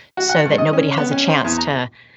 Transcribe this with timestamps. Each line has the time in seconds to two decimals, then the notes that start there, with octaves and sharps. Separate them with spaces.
0.17 F#4
0.29 F#5
0.45 G2
0.58 D#5
0.73 C#4
0.98 B3
1.11 C#4
1.28 C5
1.44 E2
1.58 A#5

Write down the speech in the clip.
so that nobody has a chance to